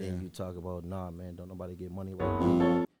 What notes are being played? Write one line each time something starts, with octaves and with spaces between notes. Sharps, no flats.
F#1 B3 C#5
F2
F4 A4 C#5